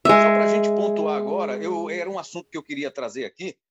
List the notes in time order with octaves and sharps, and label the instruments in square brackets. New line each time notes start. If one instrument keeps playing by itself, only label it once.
[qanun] G#3 E5